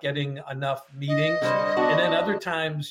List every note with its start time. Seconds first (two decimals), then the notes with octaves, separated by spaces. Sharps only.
1.08 D#5
1.42 D3 G3 C5
1.76 B3 D4 F#4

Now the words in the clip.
getting enough meetings. And then other times